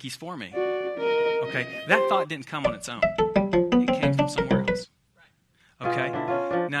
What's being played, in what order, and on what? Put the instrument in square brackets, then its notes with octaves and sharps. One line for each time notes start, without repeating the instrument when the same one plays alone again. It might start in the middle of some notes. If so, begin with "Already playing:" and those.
[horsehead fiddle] F#4 D5
A#4 D#5
D#5
G4 C5
[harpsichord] D5
E5
A4
G3
F3
B3
C4
C#3
D4
A#4
C2
B4
[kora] B2 G#3 F4 G#4
D3 D4 E4
C#4 F4
F3 D4